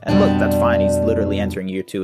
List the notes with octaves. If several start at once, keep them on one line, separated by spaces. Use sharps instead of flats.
F2 B2 G3 D4